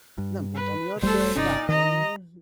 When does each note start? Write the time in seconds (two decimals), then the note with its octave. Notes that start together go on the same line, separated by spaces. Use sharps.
0.18 G2
0.55 B4
1.02 E1 G3 A3 A4 C5
1.35 G1 C3 C#4 D#4 D5
1.69 D#3 D#5 A#5